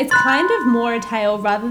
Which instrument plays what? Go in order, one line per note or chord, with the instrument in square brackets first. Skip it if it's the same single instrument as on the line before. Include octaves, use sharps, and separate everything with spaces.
[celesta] B5 F#6 A6 [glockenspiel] C6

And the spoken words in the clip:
it's kind of more a tale rather